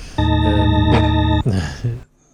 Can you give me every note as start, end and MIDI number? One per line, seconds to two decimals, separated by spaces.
0.18 1.41 39
0.18 1.41 45
0.18 1.41 63
0.18 1.41 81
0.18 1.41 94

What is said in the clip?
um, ehm,